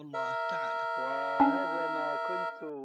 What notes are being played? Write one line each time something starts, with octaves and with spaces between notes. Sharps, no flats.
A#4 E5
C#4 D4